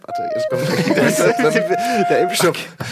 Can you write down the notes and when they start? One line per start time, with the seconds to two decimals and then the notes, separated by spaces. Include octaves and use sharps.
0.10 F5
0.30 D#5
0.50 C5
0.70 B4
0.89 D5
1.09 D#5
1.29 F5
1.49 D#5
1.69 F5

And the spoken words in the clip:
Warte, jetzt kommt der der Impfstoff.